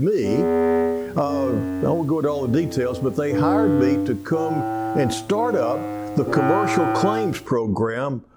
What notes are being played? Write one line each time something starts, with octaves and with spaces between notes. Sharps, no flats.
E2
F#2
F2
G2
A2
G#2
A#2
A2